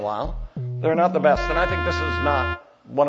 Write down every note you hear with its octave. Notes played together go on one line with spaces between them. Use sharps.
D#1
B2
F#3
F#1 F4
E2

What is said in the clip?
while, they're not the best. And I think this is not one